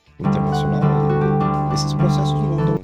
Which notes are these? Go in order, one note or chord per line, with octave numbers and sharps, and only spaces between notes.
D2 D3 G3
F#5
D2 D3 G3 A4
F#4
G4
D2 D3 G3 D4
D4
D2 D3 G3
E3 A4